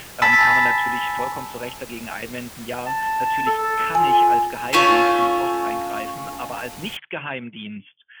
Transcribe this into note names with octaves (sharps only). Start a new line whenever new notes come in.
G#5 A5 B5 E6 A6 B6
A5
A4
F4 G#5
A3 C#4 F4 G#5